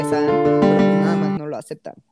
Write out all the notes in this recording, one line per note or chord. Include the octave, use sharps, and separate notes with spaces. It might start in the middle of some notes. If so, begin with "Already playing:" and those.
Already playing: D3 A4
D3
D3 F4
D3
G3
G3